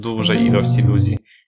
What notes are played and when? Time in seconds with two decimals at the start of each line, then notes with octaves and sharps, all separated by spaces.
0.19 F3
0.35 A#3
0.48 B2
0.85 G2